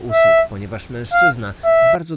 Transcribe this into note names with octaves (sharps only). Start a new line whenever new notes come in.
E5
F5
E5